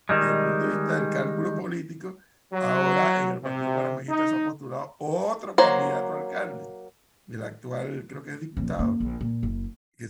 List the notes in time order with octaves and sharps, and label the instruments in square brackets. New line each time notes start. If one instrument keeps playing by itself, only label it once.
[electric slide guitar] D#3 G3 G#3
[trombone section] F#3
C3
D#4
[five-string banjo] F#3 A#3 C5
[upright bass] D#1 F3
F#2 A#3
A#1
A#2
F#1